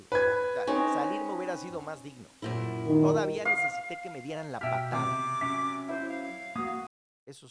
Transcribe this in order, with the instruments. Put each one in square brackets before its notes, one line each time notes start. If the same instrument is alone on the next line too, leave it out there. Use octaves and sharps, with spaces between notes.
[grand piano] B4 G#6
[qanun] C4 C#4 D#4
[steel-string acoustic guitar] F#2 A#2 E4
[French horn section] D#3
[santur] F5
[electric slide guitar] B2 G4 [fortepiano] E5 F6 [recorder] G5
[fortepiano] C3 [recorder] D6
[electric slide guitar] F#3 C#4 E5
[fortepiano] E4 [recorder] C5
[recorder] F5
[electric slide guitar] A#3 [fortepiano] F#4 D#6